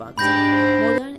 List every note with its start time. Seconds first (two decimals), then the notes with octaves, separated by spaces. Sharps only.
0.18 G#2 D4 G4 B5 G6 A#6
0.54 C5